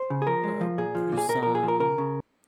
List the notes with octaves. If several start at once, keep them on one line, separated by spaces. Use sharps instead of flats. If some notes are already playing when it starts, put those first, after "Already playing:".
Already playing: C5
C#3
G#4
F3 A#4
G#3
F3
A#2 G#4
F3
A#2
G#4
A#2 A#4
F3 A#4
G#4
F3
A#4
C#3 A#4
C#3